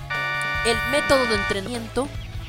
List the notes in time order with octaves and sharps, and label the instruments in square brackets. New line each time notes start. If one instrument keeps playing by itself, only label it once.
[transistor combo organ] D5 F#5 A#5 D6